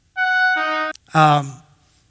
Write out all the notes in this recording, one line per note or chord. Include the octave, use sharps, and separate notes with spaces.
F#5
D#4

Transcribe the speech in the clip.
Um,